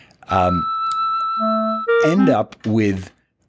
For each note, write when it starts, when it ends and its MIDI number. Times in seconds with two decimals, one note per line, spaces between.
0.29 1.84 88
1.39 1.75 57
1.88 2.08 70
1.88 2.16 86
2.18 2.31 60
2.18 2.26 80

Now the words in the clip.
um, end up with